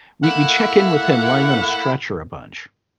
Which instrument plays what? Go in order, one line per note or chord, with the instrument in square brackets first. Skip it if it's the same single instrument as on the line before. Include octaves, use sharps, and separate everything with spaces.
[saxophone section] A3 A#3 F#5 [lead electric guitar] E4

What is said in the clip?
we we check in with him lying on a stretcher a bunch.